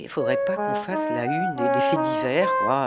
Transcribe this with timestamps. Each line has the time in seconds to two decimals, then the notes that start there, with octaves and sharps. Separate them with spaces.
0.20 C#5
0.57 G#3
0.92 D#4
1.25 F#5
1.57 C#4
1.96 D#4
2.41 C5